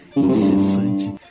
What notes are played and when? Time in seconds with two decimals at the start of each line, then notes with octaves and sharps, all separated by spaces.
0.16 C#3
0.22 F#2
0.28 C3
0.35 A2
0.41 G2